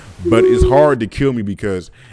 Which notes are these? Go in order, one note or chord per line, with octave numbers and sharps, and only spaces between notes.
F4
E4
F#4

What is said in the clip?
but it's hard to kill me because